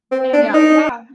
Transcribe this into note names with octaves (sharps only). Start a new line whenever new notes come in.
C4
D4
D#4